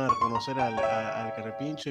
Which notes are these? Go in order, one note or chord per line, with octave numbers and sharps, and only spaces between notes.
C#6
C6
A#5
G5
C#5
E5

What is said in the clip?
a reconocer al, a- al carpincho,